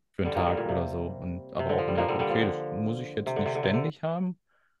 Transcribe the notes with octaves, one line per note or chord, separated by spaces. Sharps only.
D3 G3
F3 A#3
D3 G3
A#2
C3
C3
D3
F3
G3
F3 A#3
D3 G3
D3 G3
F3
D3
C3
D3
C3
D3
C3
D3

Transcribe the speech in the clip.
für einen Tag oder so und aber auch merke, okay, das muss ich jetzt nicht ständig haben,